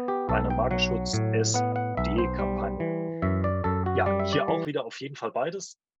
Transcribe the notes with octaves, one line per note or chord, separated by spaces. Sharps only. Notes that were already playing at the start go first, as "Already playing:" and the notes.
Already playing: B3
G4
B1 A4
G5
F#3 F#5
A2
B3 F#5
F#5
B1 E5
C5
G3
E3
F#2 E5
D5
F#2 A4
F#4
G3 D5
E5
D5
E3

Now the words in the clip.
Bei einer Magenschutz-SD-Kampagne. Ja, hier auch wieder auf jeden Fall beides.